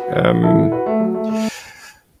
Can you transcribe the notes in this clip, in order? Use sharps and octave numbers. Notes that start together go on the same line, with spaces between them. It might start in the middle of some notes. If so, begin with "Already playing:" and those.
Already playing: F#4 B4
E4 A4
F#4 B4
A3
F#3
A3
A3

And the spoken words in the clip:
Ähm